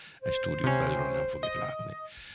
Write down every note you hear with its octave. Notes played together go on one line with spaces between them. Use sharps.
C5
C3 C#4
D#5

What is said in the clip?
egy stúdiót belülről nem fog itt látni.